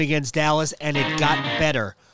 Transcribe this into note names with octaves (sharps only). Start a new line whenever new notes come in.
C4 D#4
D#3
C#3 D#5
A#3 D4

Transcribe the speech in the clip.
against Dallas, and it got better.